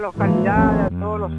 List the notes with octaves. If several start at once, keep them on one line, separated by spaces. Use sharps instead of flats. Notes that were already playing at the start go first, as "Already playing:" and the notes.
G#2 E3 F3 A3 A#3
G#1 D#2 F3 A3 C4 C#4